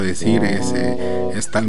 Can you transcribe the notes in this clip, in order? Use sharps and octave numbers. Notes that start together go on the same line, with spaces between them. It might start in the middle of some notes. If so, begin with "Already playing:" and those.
E2 G#2
F#2 B2
F#2 B2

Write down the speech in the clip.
decir es, eh, tal